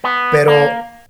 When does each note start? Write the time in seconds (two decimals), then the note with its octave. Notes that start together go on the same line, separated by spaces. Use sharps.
0.04 B3
0.48 A#3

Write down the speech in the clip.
Pero,